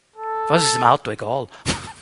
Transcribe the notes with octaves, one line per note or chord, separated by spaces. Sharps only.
A4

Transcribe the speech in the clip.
Was ist dem Auto egal?